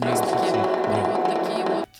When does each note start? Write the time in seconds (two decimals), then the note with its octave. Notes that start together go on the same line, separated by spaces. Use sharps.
0.02 E3
0.12 F#3
0.23 E3
0.33 F#3
0.43 E3
0.54 F#3
0.64 E3
0.74 F#3
0.84 E3
0.95 F#3
1.05 E3
1.15 F#3
1.25 E3
1.35 F#3
1.45 E3
1.56 F#3
1.66 E3